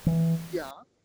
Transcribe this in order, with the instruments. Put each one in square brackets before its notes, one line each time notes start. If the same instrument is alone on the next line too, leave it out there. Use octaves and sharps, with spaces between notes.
[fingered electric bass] E3